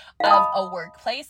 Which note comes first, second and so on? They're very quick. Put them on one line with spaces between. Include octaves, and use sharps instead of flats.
F5 D#5 A5 D#6 B5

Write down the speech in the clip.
of a workplace.